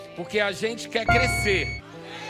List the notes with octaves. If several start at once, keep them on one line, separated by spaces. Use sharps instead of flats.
C2 G#2 B2 F5 C#7